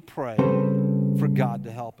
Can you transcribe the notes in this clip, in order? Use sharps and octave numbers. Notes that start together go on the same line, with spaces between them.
C#3 G3 C4 A4 B4 C5